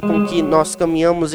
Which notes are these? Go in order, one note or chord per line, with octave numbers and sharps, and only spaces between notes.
G#3
G#3
F#3